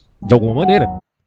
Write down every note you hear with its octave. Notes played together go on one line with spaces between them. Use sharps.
G3
C#5
D2 G#3 G#4 F5
D4 C5 F#5
G1 D#2 F#3